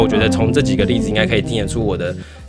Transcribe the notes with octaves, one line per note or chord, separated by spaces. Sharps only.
G#1 C4
A3
F#2
C4
C3 A3
C2 C4
F#2 A3
C4
F#1 A3
C2 F#3
E3
C3
D#3
E1
C#3
F#2